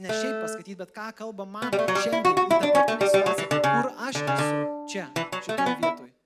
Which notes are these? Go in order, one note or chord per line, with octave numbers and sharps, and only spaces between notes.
A3
B3
G3
A3
F#3
G3
E4
F#4
F#4
E4
D4
C#4
A3
G3
G3
F#3
E3
D3
C#3
D3
C#3
D3
E3
F#3
A3
C#4
B3
E4